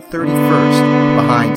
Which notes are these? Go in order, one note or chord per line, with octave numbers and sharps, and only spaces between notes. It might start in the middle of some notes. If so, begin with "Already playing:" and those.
D3 B3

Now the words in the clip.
31st, behind